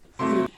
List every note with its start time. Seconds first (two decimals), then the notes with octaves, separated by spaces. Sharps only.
0.19 C3 F#3 A3 E4 C6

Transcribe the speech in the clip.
Mm.